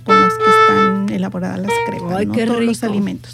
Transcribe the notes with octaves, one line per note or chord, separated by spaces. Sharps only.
A4
A4
A#4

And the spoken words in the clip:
con las que están elaboradas las crepas, Ay, qué todos los alimentos.